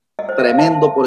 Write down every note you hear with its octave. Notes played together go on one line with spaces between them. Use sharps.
D#5
C5
E5
F5
A5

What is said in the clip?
tremendo, por